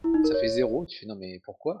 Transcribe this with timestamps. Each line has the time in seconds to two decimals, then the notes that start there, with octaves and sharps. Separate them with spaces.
0.04 E4
0.14 D#4
0.24 A#4
0.34 C#5